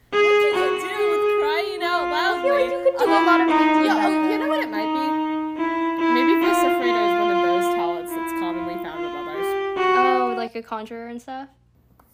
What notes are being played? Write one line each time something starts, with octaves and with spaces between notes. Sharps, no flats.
G#4
F#4
G#4
F4
E4
D#4
D#4
D#4
E4
E4
F4
F4
E4
F4
F4
G4
F#4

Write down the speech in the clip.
What can you do with crying out loudly? I feel like you could do a lot of things with yeah, that. Oh, you know what it might be? Maybe vociferator is one of those talents that's commonly found with others. Oh, like a conjurer and stuff?